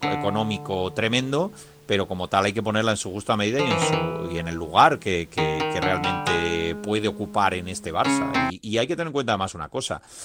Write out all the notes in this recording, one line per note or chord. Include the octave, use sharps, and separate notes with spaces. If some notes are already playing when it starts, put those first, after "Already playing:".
D3
F3
E3
D#3
E3
D#3
D#3
D3
G3
G#3
C#3 C#4
C3 C4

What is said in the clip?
económico tremendo, pero como tal hay que ponerla en su justa medida y en su y en el lugar que, que, realmente puede ocupar en este Barça. Y, hay que tener en cuenta además una cosa,